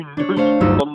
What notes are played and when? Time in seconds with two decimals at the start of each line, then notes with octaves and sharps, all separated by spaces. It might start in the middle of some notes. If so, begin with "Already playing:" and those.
0.17 D4 C#5
0.36 A3 C5 C#5 F5
0.61 G1 D2 F#3 C#4 D#4 E6